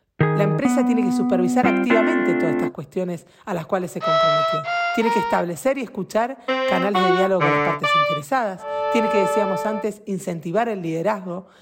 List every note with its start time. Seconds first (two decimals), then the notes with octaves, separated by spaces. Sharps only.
0.20 D#3 G#4
0.65 B3
1.63 G3 C4 F4 F#5 G5
1.90 A3 C4 D4 F4
4.03 E5
4.66 F5
5.02 A#4
6.48 C4
6.95 F#4
7.40 D3
7.84 D5
8.62 A4 D5